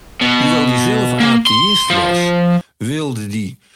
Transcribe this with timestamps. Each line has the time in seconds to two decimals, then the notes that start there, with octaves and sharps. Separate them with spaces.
0.21 B2
1.20 A#3
1.47 C6
1.90 F3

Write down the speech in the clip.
Hoewel die zelf atheïst was, wilde die